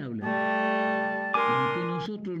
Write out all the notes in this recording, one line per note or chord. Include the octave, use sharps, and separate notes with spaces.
G3 A3 A5
D4 A#4 G#5 C6 D6